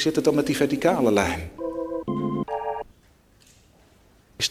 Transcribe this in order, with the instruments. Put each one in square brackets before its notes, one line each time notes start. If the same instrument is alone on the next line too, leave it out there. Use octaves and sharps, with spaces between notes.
[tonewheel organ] C4
A#3 B3
E2
E4 B4 C5
D3 G#3 A3 C4 F4 C6
A4 D5 F5 G5 G#5 A#5